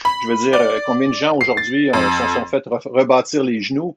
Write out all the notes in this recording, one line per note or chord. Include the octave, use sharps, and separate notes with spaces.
B5
D5
C7
A6
F2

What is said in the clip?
je veux dire, euh, combien de gens aujourd'hui euh, sont, sont fait rebâtir les genoux,